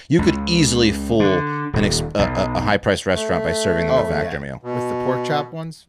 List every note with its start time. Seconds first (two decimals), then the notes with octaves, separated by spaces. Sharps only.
0.19 C#2
1.20 D3
1.73 D#1
2.19 B1
3.15 A3
4.63 B2